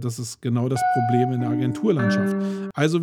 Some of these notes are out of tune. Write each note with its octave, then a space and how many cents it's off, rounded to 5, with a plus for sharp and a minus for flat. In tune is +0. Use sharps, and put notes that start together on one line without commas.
F#5 -15
D4 +30
G3 +0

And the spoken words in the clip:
das ist genau das Problem in der Agenturlandschaft. Also